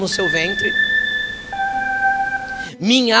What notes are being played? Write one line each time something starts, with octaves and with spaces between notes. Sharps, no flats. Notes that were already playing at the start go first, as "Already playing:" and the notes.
A6
G5